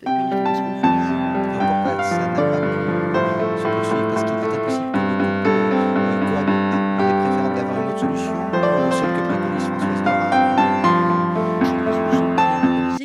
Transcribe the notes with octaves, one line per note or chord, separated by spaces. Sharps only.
C3 G5
G3
A5
C3
F2 A5
C3
G3
G2 G5
G2
F5
F3
D3 D5
G2
F3
A2 C5
A3
A2
A2
A2
A3
C4
G2
G2
G2 A4
C4
G2
G2
G2
G2
G2 G4
C4
G3
A3
F2
A3
F3 C5
D5
C5
C4
C5
F3
G2
C4
G2
G2 F5
C4 G5
G2 A5
F3 C6
F3
A3
F2
A3
F2
C4 A5
F2